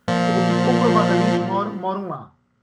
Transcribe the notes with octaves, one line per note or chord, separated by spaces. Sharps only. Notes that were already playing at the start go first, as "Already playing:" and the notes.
A#2 F3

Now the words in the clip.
ou que comprovadamente moram, moram lá